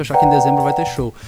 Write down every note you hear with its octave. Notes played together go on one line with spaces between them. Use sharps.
B4 D5 F#5 G5 A#5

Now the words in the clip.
achar que em dezembro vai ter show.